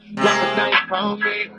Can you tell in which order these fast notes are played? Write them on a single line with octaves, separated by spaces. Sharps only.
C3 G#3 A#3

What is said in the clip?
Like a knife on me.